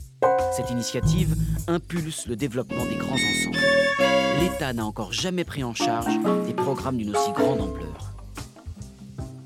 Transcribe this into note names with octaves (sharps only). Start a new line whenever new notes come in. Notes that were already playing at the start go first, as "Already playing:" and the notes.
C5 F#5 B5
A1 D#3 E3
E1 C#5
A#6 C#7
C#5 A6
C2 F5 B5
D4 F4 F5
A3 D4 E4
F#3 B3 G#4 D#5 C#6
F#4 A5
G#4 F5 G#5 C#6
C4 D4 A4 B4 E5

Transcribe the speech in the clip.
Cette initiative impulse le développement des grands ensembles. L'État n'a encore jamais pris en charge des programmes d'une aussi grande ampleur.